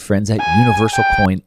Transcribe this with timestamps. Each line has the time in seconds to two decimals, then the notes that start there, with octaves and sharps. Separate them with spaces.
0.40 G#5
0.94 G5